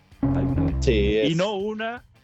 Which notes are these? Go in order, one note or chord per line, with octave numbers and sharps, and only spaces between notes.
F1 C#2 C3 C#4
F1 F2 D#3 C#4
C2